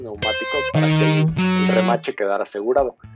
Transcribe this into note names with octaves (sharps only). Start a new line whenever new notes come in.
C5
D#3
F#3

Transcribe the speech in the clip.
neumáticos para que el, el remache quedara asegurado.